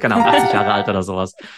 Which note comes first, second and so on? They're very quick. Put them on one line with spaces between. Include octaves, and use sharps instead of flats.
F5 A#5 G4 A5 F#5